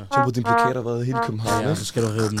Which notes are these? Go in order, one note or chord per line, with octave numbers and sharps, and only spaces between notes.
C#4
A#3
A#3
A#3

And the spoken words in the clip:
Tænk på, dine plakater har været i hele København, ja, så skal du rive dem